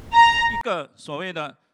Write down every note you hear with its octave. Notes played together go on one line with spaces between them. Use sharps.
A#5